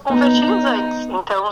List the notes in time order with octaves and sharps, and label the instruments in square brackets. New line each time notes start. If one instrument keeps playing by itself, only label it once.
[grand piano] B3 [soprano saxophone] D#4
[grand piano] B3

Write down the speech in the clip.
com fertilizantes. Então,